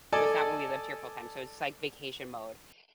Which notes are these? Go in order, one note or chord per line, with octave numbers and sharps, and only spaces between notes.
A4 D5 D#5 G#5 A5 D6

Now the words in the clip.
so it's not when we lived here full time. So it's like vacation mode.